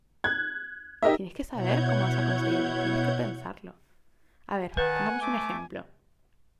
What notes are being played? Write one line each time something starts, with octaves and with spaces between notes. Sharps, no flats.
F#6 G#6
D#4 G4 A#4 D#5 E5
B2 E4 C#5 F#5 G6 G#6
D#3 B4 F#5 G#5 A5
A3 D6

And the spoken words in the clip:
Tienes que saber cómo vas a conseguirlo, tienes que pensarlo. A ver, pongamos un ejemplo.